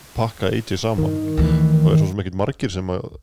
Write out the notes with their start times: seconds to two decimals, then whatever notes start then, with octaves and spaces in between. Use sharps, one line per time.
0.98 G2 D#3
1.37 D2 E3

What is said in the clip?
pakka AJ saman þá er svo sem ekkit margir sem að